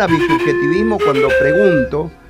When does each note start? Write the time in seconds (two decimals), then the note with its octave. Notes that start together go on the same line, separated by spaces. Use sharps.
0.08 E4
0.18 F4
0.28 E4
0.39 F4
0.99 G#4
1.14 A4
1.29 C5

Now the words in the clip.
a mi subjetivismo cuando pregunto